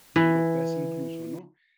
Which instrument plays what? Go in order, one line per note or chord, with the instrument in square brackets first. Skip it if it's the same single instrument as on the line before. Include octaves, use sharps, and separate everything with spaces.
[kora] E3